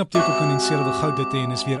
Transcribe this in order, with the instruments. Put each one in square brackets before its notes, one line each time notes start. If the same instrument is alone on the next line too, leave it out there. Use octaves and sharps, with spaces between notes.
[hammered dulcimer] C3 G#3 F#4 [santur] E5 [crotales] D6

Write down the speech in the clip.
apteek ook in en sê hulle wil gou dit hê en is weer